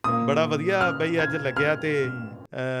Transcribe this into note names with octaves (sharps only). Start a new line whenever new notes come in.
A#2 A#3 D#6
F6
G#6
F6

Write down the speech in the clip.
ਬੜਾ ਵਧੀਆ ਬਈ ਅੱਜ ਲੱਗਿਆ ਤੇ ਹੂੰ।